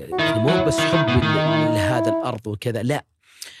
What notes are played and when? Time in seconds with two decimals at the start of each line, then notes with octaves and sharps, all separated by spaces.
0.12 F#4
0.19 D#3 E4
0.48 F#3
0.79 D#3
0.93 D#3
1.08 B2
1.22 D#3
1.37 D#4
1.47 E4
1.57 D#4
1.95 E4